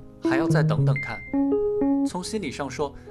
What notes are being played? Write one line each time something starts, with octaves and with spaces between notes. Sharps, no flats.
E4
D#3
C#3
C7
C#4
G#4
C#4